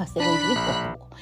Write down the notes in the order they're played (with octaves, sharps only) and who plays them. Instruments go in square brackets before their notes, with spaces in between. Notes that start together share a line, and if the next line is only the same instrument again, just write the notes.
[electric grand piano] D4 [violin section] B5 F#6 B6
[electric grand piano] A#1